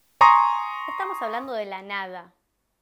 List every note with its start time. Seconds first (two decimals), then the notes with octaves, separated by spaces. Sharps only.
0.21 G#5 A#5 C6 C#6 D#6 A#6